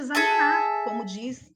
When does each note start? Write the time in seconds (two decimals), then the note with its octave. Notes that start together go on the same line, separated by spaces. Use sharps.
0.15 G#4 A4 E5 A5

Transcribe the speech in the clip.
examinar, como diz